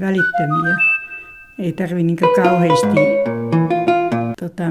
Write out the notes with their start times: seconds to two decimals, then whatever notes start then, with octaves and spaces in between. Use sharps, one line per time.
0.18 F#6
0.34 F5
0.50 D#6
0.65 G6
0.79 E7
2.23 B4
2.44 F4
2.70 B4
2.83 G#2
2.97 C#5
3.26 A#2
3.52 E3
3.70 F4
3.88 F4
4.12 A#2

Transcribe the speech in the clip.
välittömiä. Ei tarvi niin kauheasti tota,